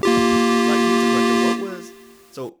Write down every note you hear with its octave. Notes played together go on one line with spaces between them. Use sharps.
A#3 F4 G4